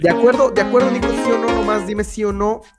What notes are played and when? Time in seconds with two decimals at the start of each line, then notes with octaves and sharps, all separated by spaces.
0.10 A#3 C#4 A#4
0.34 A#4
0.56 G#3 C4 G#4
0.80 G3 A#3 F4
1.02 A#3 C#4 G#4
1.17 C4 D#4
1.25 C5
1.32 D#4 G4
1.48 C#4 F4 A#4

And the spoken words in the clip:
De acuerdo, de acuerdo, Nico, sí o no, nomás dime sí o no.